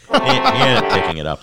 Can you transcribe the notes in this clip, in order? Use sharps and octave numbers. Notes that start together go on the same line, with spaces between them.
C3 F#3 A3 C4
F#2 D3 A3 G4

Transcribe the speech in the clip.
he, he ended up picking it up.